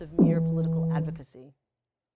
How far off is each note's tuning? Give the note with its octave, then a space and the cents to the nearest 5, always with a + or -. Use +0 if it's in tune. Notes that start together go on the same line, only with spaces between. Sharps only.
E3 -15